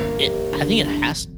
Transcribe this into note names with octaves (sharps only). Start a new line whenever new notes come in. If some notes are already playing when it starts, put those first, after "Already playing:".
Already playing: G1 A#3
G3
D3
D3